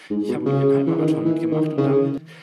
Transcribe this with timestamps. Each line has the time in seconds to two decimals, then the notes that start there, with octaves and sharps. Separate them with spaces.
0.10 G#2
0.29 B2
0.45 C#3
0.87 E3
0.98 D#3
1.25 E3
1.51 D#3
1.78 C#3